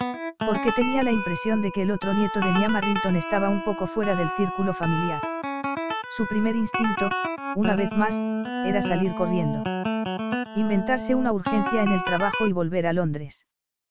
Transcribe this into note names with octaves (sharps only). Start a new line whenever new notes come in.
B3
E4
A3
C#4
A4
A4
B4
A4
F#4
A4
B4
A4
A4
E4
F#4
A4
E4
C#4
C#4
E4
A4
B4
F#4
A4
F#4
F#4
E4
C#4
F#3
A3
A3
B3
F#3
A3
F#3
A3
F#3
A3
B3
A3
C#4
F#4
F#4
B4
A4
B4